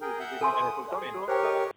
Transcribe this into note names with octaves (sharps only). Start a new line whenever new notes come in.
G#4 A#4 G5
E5 F#5 G6
A4 G#5 C6 D#6
G#4
G4 A#4 C5 C#5 G5
A4 D#5